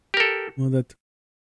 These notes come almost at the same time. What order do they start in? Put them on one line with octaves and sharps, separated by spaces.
G4 A#4 A4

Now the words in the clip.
Mutta et,